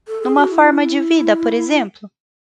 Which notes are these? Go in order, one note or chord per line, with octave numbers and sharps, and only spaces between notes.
A4
G#4
F#4
E4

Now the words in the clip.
numa forma de vida, por exemplo?